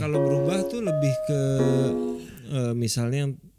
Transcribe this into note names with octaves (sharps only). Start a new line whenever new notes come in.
C#4 F4 G#4 C#5
D#5
B3 F4 G#4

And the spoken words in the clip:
kalau berubah tuh lebih ke eh, misalnya